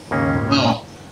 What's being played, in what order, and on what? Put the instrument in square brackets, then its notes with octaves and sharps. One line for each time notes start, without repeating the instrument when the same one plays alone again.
[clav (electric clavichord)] D#2 C#3 A#3 C#4 [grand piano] G#2
[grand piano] G#2
A#2
C#3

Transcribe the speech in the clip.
Oh,